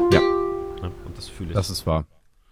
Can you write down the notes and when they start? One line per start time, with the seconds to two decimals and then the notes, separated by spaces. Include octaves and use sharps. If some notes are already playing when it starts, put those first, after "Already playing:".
Already playing: F4
0.12 G4